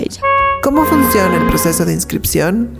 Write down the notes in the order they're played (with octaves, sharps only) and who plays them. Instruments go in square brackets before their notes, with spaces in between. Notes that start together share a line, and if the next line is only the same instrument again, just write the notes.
[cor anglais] C#5
[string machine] F2 A#3 G#4 [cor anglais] C5